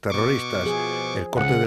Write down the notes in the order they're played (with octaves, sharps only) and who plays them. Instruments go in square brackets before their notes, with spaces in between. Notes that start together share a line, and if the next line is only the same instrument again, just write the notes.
[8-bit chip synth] B2 C#6 D6
[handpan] F3 G#4
[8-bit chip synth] C#2 [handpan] C#3 F#5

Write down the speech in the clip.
terroristas. El corte de